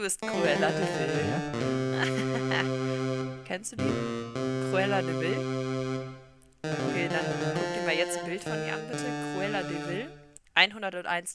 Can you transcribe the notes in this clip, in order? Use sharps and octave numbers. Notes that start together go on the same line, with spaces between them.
A3
G3
F3
G3
D#3
F3
D#3
D#3
D3
A#2
C3
C3
A#2
C3
D#3
D3
C3
D3
F3
D#3
D3
D#3
F3
D#3
D3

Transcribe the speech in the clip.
bist Cruella de Vil. Wer? Kennst du die? Cruella de Vil? Okay, dann guck dir mal jetzt ein Bild von ihr an, bitte. Cruella de Vil, 101